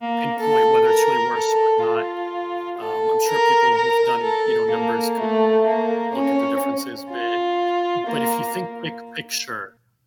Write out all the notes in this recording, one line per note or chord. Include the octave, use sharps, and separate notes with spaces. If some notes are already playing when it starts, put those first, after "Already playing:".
Already playing: A#3
A4
A#4
A4
F4
A4
A#4
A#4
A4
A#3
A3
A#3
C#4
F4
A#3